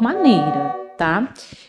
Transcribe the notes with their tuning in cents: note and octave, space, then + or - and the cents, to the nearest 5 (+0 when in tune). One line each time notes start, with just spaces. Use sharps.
B3 -20 F#4 +35 D5 -10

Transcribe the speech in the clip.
maneira, tá?